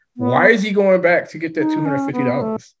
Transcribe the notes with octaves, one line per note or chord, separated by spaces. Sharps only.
B3
D#4
C#4
B3
A3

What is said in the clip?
why is he going back to get that two hundred fifty dollars?